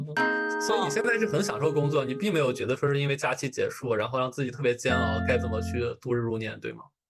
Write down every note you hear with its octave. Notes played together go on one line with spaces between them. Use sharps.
A#3 C4 D#4 G#4 G6
F2 A3 F5 F6 A6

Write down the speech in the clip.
所以你现在是很享受工作，你并没有觉得说是因为假期结束，然后让自己特别煎熬，该怎么去度日如年，对吗？